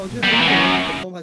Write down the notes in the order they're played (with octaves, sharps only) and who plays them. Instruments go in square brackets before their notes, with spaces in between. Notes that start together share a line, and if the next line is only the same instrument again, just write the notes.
[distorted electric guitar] G3
A#2
E3
F#2